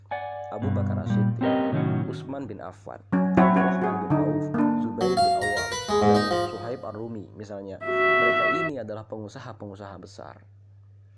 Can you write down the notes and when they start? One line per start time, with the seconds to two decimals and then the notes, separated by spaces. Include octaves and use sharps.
0.11 D5 F#5 G#5
0.62 G2 B2
1.06 A#2 G3
1.41 C4 C#4 G4 A#4 B4 D#5
1.72 A2 C3 D#3 F#3 C#4 F#4
3.13 F#3 C#4
3.37 F#3 C4 E4 F#4 C#5
3.56 C#4 F#4 C#5
3.82 F#4 G#4
4.10 D3 D#4
4.54 A#3 D4
5.01 F#3
5.17 F5
5.42 A#5
5.57 A#4
5.72 B4
5.89 G#3
6.02 G#2
6.15 D#4
6.31 F3
7.86 F#4 E5